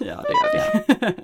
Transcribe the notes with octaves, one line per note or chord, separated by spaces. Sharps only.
D5
B5
D#5